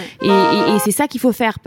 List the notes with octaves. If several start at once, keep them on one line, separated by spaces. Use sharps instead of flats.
C5
A#3 A#4 D#5
A#3 A#4
G#4 C5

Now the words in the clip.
Et, et, c'est ça qu'il faut faire.